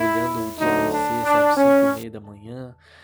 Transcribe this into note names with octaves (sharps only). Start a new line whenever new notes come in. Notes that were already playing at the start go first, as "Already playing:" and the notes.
Already playing: E4
D2 D3 F#3 A3 D#4
D4
D4
C#4